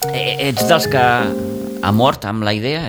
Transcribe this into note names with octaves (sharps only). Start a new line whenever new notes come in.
C#3 A#4 F#5
A3 G4 C5 D#5 F#5
D#2 G#2 C#3 G#4 A6
G#3 A#3 C#4 G4 C5